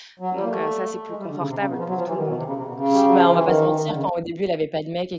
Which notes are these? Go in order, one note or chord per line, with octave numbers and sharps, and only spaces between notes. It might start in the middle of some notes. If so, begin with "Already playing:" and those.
F#3
G3
A#3
A3
G#3
G3
D3
C#3
C3
C#3
B2
F3
F#3
F3
E3
D#3
B2
C3
C#3
C3
B2
C#3
G3
F#3
F3
E3
D#3
D#3
D3
C#3